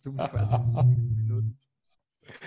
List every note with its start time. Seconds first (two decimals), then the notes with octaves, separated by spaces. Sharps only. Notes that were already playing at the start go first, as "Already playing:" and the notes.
0.35 G#2
0.51 A#2
0.65 A#2
0.80 B2
0.95 A#2
1.10 A2